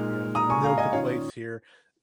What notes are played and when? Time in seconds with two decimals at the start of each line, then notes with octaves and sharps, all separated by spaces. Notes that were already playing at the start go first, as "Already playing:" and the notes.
Already playing: A#2 G#3 D#4 F6
0.35 A#5 D#6
0.50 G#5 C#6
0.64 F5 A#5
0.78 D#5 G#5
0.92 D#3 C#4 F4 C#5 F5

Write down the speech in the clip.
You know, no complaints here.